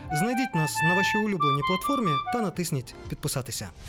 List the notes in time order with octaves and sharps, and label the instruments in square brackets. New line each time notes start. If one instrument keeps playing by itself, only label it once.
[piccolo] F#5
G5
A5
A5
D6
C6
D6
D6
F#5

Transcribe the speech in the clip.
Знайдіть нас на вашій улюбленій платформі та натисніть підписатися.